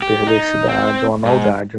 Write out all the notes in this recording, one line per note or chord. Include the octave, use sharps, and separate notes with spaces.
G4
D#4
C4
G#2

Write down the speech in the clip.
perversidade, uma maldade,